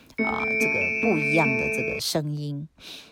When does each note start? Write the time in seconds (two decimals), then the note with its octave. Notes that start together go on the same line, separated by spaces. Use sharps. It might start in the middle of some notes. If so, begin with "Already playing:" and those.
0.18 A3 C#7
0.40 D7
0.52 D7
0.60 A3 D#7
0.81 E7
1.02 A3 D#7
1.22 D7
1.34 D#7
1.45 A3 E7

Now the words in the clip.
啊、这个不一样的这个声音。